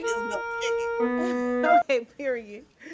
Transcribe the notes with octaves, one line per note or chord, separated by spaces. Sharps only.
A#4
B3
F5